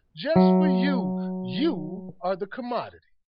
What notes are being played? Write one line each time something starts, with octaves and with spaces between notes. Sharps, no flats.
F#3 E5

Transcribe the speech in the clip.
just for you. You are the commodity.